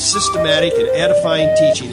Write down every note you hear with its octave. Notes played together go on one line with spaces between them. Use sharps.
D6
D6
D#5
D5
C5
A#4
C5
D5
D#5
D5
D#5